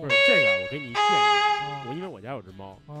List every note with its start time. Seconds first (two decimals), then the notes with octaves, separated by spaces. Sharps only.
0.10 C#5
0.95 G#4